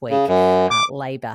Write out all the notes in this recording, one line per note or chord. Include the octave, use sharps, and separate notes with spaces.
C#3
F#2
D6